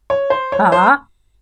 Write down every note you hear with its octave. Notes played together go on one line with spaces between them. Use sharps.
C#5
C5
C#5
C5